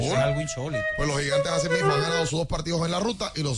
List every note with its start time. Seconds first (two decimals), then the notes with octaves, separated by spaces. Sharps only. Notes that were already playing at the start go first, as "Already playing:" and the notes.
0.14 E5
0.73 D#5
1.30 C#5
1.50 C#5
1.69 B4
1.81 G4
1.89 G#4
2.09 B4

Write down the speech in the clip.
Eso es algo insólito. Pues los gigantes así mismo han ganado sus dos partidos en la ruta y los